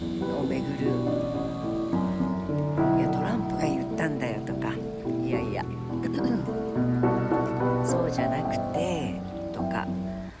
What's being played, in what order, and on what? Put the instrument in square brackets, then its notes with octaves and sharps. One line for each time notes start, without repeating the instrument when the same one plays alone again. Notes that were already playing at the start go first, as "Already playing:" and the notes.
Already playing: [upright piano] F#1 E2
C2 G4 B4
F#4 A4
C2
B2
D4 F#4
A1 D4
A1
A2
F#2
F#2
D3
B1 E4
B1
A2
C2
A3
C3
C2 E4
A3
B2 E4 G4
E1 F#4 A4
E1
E2
C2
A3
B2
C2 F#4 A4
C2 F#4 A4
B2 G4 B4
A1 A4 C5
A1 E5 G5
G2 E5 G5
F#2 D5 F#5
F#2
E3
F#2 E5 G5
F#2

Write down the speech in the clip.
を巡るいやトランプが言ったんだよとかいやいや。そうじゃなくてとか